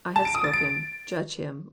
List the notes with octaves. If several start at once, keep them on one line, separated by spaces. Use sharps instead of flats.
A5
D7
D#6
A6
D7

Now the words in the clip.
I have spoken. Judge him.